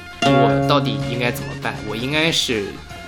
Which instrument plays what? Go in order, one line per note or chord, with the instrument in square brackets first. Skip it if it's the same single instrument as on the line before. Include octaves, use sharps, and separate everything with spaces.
[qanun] C#3 F5